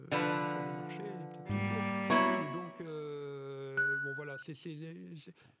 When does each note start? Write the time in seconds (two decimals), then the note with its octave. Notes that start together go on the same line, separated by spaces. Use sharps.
0.12 D3 F3 B4
1.49 G#2 G3 A#3
2.10 F#3 B3 E4 C#5 C#6
3.77 F#6